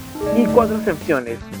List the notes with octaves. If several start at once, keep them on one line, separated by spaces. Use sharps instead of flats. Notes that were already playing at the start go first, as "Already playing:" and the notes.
D#4
G#4
D5
A3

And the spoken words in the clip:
y 4 excepciones.